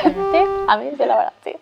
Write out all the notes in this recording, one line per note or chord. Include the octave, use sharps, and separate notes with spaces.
G4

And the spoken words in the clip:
sí, a mí sí, la verdad, sí.